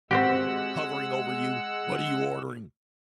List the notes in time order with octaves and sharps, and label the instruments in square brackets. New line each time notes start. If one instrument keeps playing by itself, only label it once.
[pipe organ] G#3 F#5 E6 [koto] C4 F#4 G4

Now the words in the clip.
mm, hovering over you, what are you ordering?